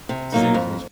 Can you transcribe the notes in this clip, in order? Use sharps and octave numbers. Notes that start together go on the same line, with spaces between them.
C3
F#3 A#3 D#4
F2